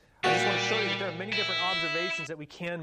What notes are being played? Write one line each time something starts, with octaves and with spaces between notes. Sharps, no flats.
A#2 G3 F#4
E4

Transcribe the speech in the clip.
I just want to show you that there are many different observations that we can